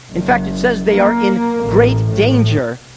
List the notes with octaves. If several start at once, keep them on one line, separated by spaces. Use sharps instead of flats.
F#1
A#3
A1
A2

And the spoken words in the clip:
In fact, it says they are in great danger